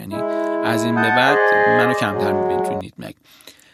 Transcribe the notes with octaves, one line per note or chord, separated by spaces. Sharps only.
G#3 E4
F#5 A5 D#6 G6
G#4 C5 D5 D#5 G#5
F#3 G#3